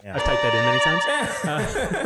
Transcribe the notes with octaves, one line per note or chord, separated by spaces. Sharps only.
D5 A#5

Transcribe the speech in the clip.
Yeah. I've typed that in many times.